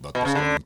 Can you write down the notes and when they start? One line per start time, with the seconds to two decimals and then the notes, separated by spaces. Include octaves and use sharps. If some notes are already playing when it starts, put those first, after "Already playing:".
0.15 B2
0.25 C#3
0.35 D3